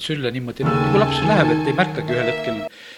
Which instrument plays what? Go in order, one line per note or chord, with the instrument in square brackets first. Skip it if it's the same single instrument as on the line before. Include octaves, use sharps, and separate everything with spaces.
[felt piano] D#2 C#3 E6 [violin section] A4 G#5
[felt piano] D#3
[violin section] A#3 E5